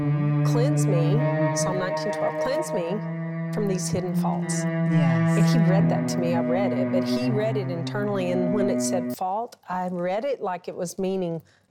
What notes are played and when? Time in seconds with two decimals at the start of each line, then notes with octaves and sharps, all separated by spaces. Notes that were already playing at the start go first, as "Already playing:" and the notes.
Already playing: D3
0.71 D3
1.18 D#3
1.65 D#3
2.57 E3
3.95 F3
4.42 E3
4.88 E3
5.80 B2
6.26 B2
7.20 C3
8.12 B2